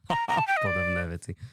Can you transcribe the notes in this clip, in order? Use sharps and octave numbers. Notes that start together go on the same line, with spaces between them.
A#5
A#5
A5
G5
D#5
D5